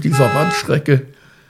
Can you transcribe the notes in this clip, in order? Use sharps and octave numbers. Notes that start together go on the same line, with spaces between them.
G#4 E6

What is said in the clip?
dieser Wandschränke